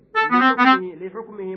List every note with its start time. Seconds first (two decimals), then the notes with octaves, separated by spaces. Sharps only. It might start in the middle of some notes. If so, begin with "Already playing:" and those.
0.16 A4
0.30 B3
0.40 C4
0.58 B3
0.64 C4